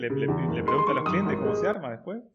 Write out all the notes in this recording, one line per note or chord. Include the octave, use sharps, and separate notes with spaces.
C#3
E2
F#1
G#3 C6
C6
D#3 C#6
F#2 D#6
G#1
G#3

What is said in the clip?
¿Le, le- le pregunta a los clientes cómo se arma después?